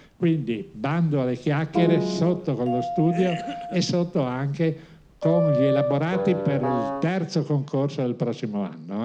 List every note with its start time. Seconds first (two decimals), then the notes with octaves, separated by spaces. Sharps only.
1.75 F#3 G#3 E4 F4
2.66 F5
5.22 D5
6.13 G2
6.63 C#3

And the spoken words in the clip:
Quindi bando alle chiacchiere sotto con lo studio e sotto anche con gli elaborati per il terzo concorso del prossimo anno.